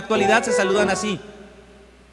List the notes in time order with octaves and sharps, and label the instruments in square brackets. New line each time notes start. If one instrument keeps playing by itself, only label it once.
[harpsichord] C#2 B2 A3 [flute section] G5
[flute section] C#5
B4
F#4
E4
[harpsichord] D2 D3 F#3 A3 [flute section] F#4